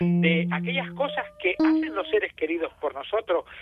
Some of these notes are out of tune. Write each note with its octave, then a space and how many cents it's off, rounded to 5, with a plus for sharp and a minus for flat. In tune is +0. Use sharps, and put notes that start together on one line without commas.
F3 -5
D5 +35
D#4 +25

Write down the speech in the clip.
de aquellas cosas que hacen los seres queridos por nosotros